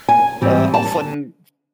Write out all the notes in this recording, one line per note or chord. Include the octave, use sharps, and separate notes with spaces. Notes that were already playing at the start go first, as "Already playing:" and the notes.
G#5
G#2 E3 G3 C4
A5